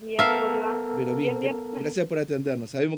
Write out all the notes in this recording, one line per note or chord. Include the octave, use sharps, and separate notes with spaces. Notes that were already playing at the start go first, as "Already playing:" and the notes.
B3 A4 A#4 E5 F5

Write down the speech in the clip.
días, ¿cómo te va? Pero bien, bien, gracias por atendernos. Sabemos